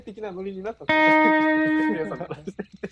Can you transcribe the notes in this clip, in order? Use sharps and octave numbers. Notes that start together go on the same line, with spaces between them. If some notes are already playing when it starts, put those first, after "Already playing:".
D#4